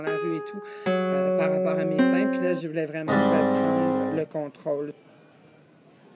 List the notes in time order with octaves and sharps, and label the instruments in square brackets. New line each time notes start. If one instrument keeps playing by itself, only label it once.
[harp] G#4
F#3
C4
[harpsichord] G#2 G3 [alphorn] C4